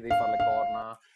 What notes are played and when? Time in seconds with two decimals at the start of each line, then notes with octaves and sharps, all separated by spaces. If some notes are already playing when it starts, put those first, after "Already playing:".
0.11 F5
0.40 F5